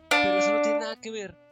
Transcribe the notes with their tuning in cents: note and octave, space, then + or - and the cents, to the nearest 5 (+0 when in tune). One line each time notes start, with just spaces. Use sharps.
D4 +0 F5 +45